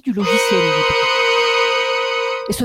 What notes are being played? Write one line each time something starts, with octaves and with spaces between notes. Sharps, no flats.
A#4 C5 B5 D#6 F#6 C#7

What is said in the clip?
du logiciel libre. Et ce